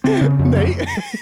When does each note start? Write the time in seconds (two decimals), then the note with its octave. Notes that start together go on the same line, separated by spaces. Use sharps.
0.04 C#3 C4
0.21 C#3
0.39 F2
0.56 F2 A#3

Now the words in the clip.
Nee.